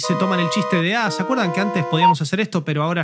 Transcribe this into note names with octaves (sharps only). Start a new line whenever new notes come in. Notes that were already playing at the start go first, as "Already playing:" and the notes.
B4 D#5 C6
D#4 A#4
F4 B4
A#5